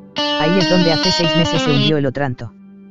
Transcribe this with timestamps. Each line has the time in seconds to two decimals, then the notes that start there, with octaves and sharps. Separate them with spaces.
0.18 D4
0.60 D#4
0.81 D4
1.03 D#4
1.24 D#4
1.45 D4
1.56 C4
1.66 B3
1.77 G#3